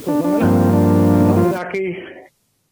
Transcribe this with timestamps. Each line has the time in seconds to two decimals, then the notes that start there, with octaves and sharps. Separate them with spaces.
0.08 D4
0.24 D4
0.41 G2 F3 A#3 C4
0.73 D4
1.36 F3 F4